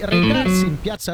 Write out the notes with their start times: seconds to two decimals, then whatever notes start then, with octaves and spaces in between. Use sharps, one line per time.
0.12 F3
0.23 A2
0.34 C4
0.45 F#3